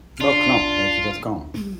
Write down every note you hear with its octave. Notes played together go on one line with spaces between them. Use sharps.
D4 F4